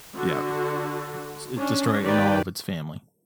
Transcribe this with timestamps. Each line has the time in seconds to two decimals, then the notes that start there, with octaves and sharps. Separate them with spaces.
0.16 D3 F#4
1.57 C#4 D4
2.04 D#3 G4 B4 D5 G5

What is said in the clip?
yeah It destroy it in all of its family.